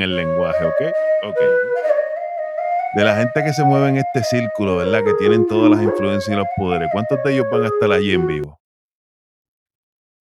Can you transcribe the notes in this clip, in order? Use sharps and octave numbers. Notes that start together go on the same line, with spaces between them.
C#5
D#5
C#5
D#5
D#5
B4
F5
D#5
C#5
D#5
F5
D#5
F5
F#5
D#5
F5
F#5
D#5
F5
F5
D#5
C#5
A#4
G#4
F4
F4
D#4
F4
C#5
F5
F#5
F5
D#5
C#5
G#4
F4
F#4